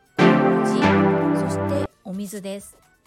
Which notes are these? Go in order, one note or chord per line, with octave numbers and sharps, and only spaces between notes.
D3 F3 A3 C4 G4
G2 E3 G3 D4